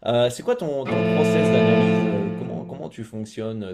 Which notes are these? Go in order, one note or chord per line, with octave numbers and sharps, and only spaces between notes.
A2 F3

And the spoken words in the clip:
c'est quoi ton, ton process d'analyse? Comment, comment tu fonctionnes?